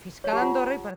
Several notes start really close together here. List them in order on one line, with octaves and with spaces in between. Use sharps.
C#5 A5 G4 F#5 F4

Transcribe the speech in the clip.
fiscal a Andorra i per